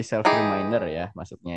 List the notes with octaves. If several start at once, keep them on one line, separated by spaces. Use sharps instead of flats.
E3 D#4 G4 G#4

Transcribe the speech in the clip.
self reminder ya masuknya